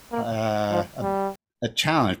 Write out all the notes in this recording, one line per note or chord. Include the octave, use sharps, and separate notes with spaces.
A#3
F3
G3